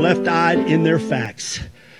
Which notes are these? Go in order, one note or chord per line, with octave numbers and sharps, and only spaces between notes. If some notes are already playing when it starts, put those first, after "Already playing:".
Already playing: G3 B3
A3 C4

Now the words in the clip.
left eyed in their facts.